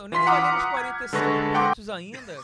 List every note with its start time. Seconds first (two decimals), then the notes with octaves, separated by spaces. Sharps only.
0.12 E3 F4 C6 B6
0.27 F#5 A#5 D6 D#6 F6
0.77 G#6
1.13 D3 G#3 A4 B4 C#6 A#6
1.54 F#5 G5 C6 D6